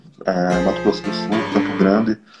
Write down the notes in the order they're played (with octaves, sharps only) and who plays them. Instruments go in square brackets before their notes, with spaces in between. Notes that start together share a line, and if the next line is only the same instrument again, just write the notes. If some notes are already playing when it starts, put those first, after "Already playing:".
[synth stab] B1 B6 [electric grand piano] F3 G#4 C5
[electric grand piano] F3 A3
[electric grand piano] G#1 G2 [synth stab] G#4 C#5 D6
[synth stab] D4 A4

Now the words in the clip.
é, Mato Grosso do Sul, Campo Grande,